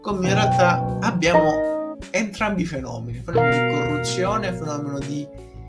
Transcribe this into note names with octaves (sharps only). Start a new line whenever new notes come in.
F#1 B2 G5
D#4 A#4 D#5 A#5
B2 A#4 F5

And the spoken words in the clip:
Come in realtà abbiamo entrambi i fenomeni, il fenomeno di corruzione, il fenomeno di